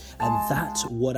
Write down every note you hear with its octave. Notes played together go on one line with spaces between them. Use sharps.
G#3 A5